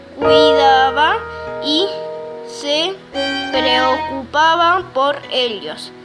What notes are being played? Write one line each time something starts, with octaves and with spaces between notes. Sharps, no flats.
A#4 D#5
C#4 G5
D#4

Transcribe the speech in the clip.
cuidaba y se preocupaba por ellos.